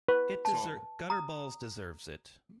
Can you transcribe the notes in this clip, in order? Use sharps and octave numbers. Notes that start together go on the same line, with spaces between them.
B4
A5
A#5 D#6